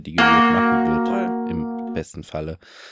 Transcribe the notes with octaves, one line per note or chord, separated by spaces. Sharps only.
A#3 F#4